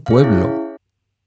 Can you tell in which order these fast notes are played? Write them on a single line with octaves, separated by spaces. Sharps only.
F5 G#4 C#5 C#4 E4